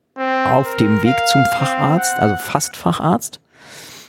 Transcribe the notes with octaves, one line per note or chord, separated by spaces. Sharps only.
C4
A#4
F5
C4
F#5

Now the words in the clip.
auf dem Weg zum Facharzt, also fast Facharzt.